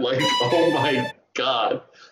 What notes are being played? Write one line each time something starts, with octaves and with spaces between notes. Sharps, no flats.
B5
A5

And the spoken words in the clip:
Like, oh my god.